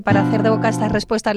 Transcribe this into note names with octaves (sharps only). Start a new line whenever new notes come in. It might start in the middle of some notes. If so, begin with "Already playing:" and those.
B2 F3 D4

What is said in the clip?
para hacer de boca estas respuestas